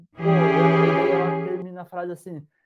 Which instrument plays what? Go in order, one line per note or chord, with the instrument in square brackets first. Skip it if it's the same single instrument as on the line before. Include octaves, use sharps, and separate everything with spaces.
[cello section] E3 C#4 G4 G#4